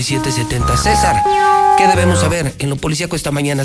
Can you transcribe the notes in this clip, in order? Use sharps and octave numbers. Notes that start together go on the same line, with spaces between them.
D#4
C#2 D#6
C#2 G#5
G4
F#2 C5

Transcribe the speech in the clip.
70 César, ¿Qué debemos saber en lo policíaco esta mañana?